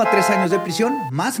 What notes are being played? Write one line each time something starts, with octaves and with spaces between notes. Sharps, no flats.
A4 C5 E5 F5 G#5
G#3 F4
E3
A5